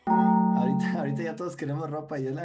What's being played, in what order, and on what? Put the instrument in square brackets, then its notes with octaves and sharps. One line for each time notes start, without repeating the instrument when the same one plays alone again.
[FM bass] F#3 [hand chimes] A3 [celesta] G5 A#5